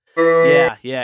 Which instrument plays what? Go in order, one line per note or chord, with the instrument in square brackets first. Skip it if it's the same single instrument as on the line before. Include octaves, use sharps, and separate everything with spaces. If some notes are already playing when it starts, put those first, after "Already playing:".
[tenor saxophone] E3